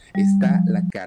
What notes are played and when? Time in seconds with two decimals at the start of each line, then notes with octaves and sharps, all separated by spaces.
0.15 G3
0.41 F3